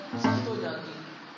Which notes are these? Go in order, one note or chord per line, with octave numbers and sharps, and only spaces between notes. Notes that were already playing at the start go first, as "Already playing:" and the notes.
A#2
A2
B2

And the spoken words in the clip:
سخت ہو جاتی ہے۔